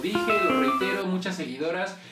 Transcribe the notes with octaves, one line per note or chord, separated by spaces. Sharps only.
F4
E5
C4
D6
B4